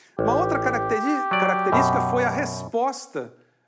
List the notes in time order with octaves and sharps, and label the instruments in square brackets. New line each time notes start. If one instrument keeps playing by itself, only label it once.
[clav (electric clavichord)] A1 [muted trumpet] G4
[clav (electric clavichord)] F#3 D5
F#2 B2